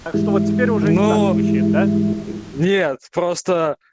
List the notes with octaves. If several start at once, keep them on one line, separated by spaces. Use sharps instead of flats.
G#2 E3 G3 G#3 E4